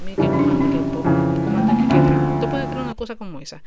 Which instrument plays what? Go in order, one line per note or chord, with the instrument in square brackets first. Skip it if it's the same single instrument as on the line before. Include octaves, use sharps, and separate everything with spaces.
[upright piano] G1 F2 C#3 E3 G3
[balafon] C#4
D4
C4
C#4
[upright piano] F2 C#3 E3
[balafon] G#3
A3
A#3
C4
[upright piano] D2 D3 F3 [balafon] C#4